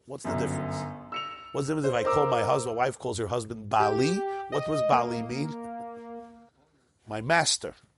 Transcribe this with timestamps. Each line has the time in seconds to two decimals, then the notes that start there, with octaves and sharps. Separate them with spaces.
0.24 G1 F#2
1.12 E6 C#7 F7
1.84 C5
2.05 A#4 C5 D6 E6
3.80 G4
4.52 D#5
4.92 A#3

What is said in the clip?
What's the difference? What's the difference if I call my husband, my wife calls her husband Bali? What does Bali mean? my master.